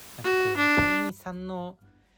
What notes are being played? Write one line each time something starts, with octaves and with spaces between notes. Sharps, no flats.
F#4
D4